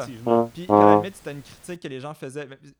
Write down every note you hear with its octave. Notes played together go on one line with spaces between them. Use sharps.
A#2
G#2